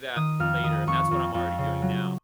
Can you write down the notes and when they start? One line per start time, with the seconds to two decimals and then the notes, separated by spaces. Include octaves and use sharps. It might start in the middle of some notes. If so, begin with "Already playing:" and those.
0.16 D#3 D#6
0.40 F2 F6
0.63 D#3 D#6
0.87 F2 C#6
1.11 F2
1.34 F2
1.58 C#3
1.82 F#3